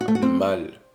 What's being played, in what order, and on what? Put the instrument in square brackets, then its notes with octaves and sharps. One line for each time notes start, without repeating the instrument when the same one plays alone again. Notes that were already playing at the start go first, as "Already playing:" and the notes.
[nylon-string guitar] F#4
A3
F#4
C4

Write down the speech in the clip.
le mal,